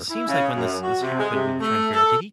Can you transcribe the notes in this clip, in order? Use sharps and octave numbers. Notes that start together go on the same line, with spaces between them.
E4
C#3
F#2
F#4
C3
G#3
C3
A3
A4